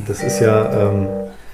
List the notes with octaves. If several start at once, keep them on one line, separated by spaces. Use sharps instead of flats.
G3 A#4 B4 D5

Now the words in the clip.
Das ist ja, ähm,